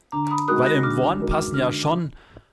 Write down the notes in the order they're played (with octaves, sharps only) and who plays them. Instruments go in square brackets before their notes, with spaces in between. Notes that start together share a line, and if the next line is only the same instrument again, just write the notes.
[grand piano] D3 [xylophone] A#5 D6
[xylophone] B5 D#6
[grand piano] G#3 D#4 F#4 A#4 [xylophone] D#6 F#6
[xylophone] F#6 A#6
[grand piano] D3 [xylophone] D6 F6
[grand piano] G#3 D#4 F#4 A#4
[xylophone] D6 F6
[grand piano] D3 [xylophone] D6 F6
[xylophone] D6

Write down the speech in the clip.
Weil im One passen ja schon